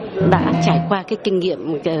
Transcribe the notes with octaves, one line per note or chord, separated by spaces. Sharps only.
F#2 E3
A#3 C4 D#4 E4
E2 E3 F5